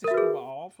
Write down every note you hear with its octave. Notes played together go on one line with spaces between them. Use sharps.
F#4 G#4 A#4 B4 E5